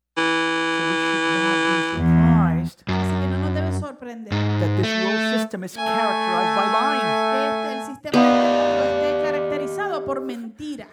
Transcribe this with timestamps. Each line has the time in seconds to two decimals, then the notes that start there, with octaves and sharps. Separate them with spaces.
0.18 E3
1.95 E2
2.88 F#2
4.32 G#2
4.83 A3
5.76 A3 G#5
8.14 B3 G4 D5 D#5 F5